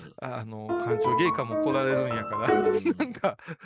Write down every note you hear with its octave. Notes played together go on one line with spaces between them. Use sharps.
F4
A4
B5
C#6
D#4
C5
D5
E6
C6
F#4
A4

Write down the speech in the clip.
あの、官庁芸家も来られるんやから、うん なんか、